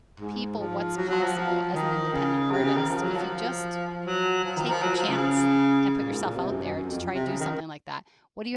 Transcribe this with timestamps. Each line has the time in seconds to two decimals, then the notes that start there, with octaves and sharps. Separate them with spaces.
0.20 G#2
0.58 F3
0.97 F#3
1.09 F#3
1.22 F3
1.36 F3
1.74 D#3
2.13 C#3
2.51 C3
2.64 C#3
2.77 D#3
2.90 F3
3.02 F#3
3.16 F3
4.05 F#3
4.44 F3
4.57 D#3
4.70 F3
4.82 F#3
4.95 F3
5.09 C#3
5.98 A#2
6.11 G#2
6.24 A#2
6.37 C3
6.50 F#2
6.62 F#2
6.75 F#2
6.88 F2
7.14 C3
7.27 C#3
7.40 D#3